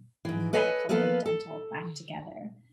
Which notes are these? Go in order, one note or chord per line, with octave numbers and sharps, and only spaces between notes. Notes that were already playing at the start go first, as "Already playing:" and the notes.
G#2 E3
A4 B4 C#5 D#5 G#5
F3 A#3 B3 A4 B4 F5
A4